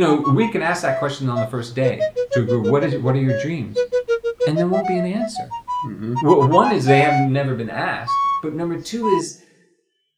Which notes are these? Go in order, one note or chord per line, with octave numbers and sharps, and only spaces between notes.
G#5
C#6
A#5
G#5
E5
E5
B4
D#5
B4
C#5
B4
A#4
C#5
B4
A#4
C#5
B4
B4
A#4
A#4
B4
D#5
E5
F#5
E5
E5
F#5
A#5
B5
A#5
B5
B5
A#5
G#5
F#5
C#6
B5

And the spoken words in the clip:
know we can ask that question on the first day to a group what is what are your dreams? And there won't be an answer. Mm-hmm. well, one is they have never been asked but number two is